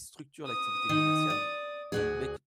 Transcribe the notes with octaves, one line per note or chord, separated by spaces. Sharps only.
D#6
D#3
D5
D2 F#4 G#4